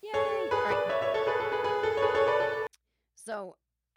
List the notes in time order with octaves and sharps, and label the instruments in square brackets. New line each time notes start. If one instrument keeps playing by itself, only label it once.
[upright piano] A4 C#5
G#4 B4
B4 D5
C#5 E5
C#5 E5
A4 C#5
G#4 B4
A4
G#4 B4
G#4 B4
A4
C#5
G#4 B4
A4 C#5
B4 D5
A4